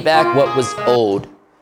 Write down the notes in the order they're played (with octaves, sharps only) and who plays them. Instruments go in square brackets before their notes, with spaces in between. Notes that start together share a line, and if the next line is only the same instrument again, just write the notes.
[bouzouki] A#3 [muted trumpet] F4
[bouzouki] G#4
G#3